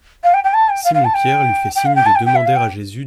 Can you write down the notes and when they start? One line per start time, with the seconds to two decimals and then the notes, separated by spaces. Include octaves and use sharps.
0.23 F5
0.34 G5
0.44 G5
0.53 A5
0.69 G5
0.84 F5
0.94 F5
1.04 A5
1.14 G5
1.75 G5
1.85 F5
1.95 G5
2.06 A5
2.15 G5
2.26 G5
2.35 E5
2.46 F5
2.56 G5